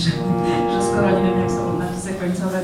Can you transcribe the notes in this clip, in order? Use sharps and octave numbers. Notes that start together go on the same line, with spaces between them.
A#2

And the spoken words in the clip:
że, że skoro nie wiem jak są napisy końcowe,